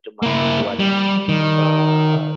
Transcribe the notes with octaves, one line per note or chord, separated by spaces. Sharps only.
A#3 E4
G3
D#3